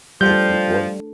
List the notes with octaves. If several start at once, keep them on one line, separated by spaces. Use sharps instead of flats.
F3 G3 G6